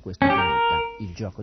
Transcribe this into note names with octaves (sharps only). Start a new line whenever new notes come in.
C#4
G4
A#4